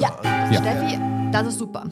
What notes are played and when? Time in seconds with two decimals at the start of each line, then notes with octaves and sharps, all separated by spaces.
0.24 A2 G#3 C4 G4 G5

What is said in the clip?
Ja. Also das Ja. ist Steffi, das ist super.